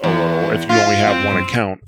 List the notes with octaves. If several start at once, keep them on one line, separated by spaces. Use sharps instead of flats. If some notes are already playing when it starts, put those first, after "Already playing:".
E2
F4
C4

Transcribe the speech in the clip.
a little if you only have one Mhm. account